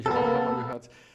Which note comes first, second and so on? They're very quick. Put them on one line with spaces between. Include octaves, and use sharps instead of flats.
A4 B3 A#3